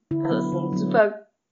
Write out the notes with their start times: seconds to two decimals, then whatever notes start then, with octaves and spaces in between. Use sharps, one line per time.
0.11 D3 E4
0.31 F#3 B3
0.52 D3
0.73 F#3 B3